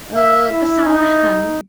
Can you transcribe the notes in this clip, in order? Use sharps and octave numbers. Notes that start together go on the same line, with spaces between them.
E5
E4
D#4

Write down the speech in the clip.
kesalahan